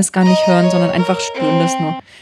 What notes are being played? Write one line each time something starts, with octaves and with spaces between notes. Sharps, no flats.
D#5 A#5
C#5
A#4
C4